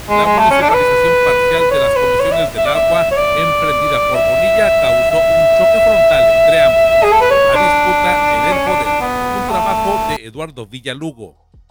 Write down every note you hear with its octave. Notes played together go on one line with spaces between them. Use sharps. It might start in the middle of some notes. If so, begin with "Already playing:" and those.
G#3
G#3
A3
C#4
D4
A4
B4
B4
C#5
B4
C#5
E5
E5
D5
E5
C#5
D5
E5
E5
G#4
A4
B4
C#5
D4
C#4
D4
D4
B3
A3